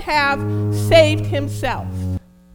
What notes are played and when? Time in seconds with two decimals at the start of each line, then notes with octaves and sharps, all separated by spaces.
0.17 G#2
1.70 F#2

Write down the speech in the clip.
have saved himself.